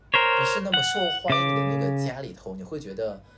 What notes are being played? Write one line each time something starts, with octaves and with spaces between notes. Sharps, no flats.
A#4 C5 C#5
F#5
C#3 D6